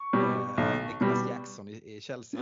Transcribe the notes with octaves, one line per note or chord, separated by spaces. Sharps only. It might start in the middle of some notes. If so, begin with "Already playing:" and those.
Already playing: C#6
B2 G3
B1
B2 G3